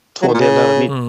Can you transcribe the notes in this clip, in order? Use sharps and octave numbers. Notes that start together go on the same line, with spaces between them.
F#3
D#3
A#2
C#3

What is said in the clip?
två delar mitt mm.